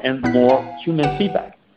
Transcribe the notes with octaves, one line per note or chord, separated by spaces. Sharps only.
A#1 A#2 B3 E4 F#6 B6
F5 G#5
G1 G4 B4 F#5 E7